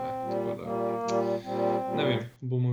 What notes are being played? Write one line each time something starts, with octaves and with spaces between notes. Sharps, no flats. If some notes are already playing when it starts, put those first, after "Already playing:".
Already playing: C4
A#2 G3
A#2 G3 A#3
A#2 G3
A#2 G3 C4
A#2 G3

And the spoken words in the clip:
Ne? Tako da ne vem, bomo